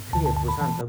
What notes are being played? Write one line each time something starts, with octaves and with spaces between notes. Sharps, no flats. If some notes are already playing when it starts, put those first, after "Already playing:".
D2 D3 A5
A5
A5
B5
E3 A5